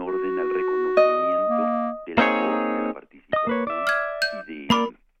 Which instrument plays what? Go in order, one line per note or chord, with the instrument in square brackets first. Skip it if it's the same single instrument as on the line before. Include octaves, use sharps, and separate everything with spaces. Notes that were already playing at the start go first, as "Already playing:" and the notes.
[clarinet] F#4
[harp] D#5
[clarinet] A#3
[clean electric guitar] A#3 C4 D#4 G#4 C#5
[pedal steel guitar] D#5 D#6
A#3 B4 C#5
D5 E5
[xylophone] F6 G#6
G6
[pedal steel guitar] A#3 D5 [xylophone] A#4 B5 D6